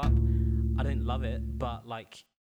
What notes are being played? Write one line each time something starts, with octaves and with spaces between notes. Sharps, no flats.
C#2 A2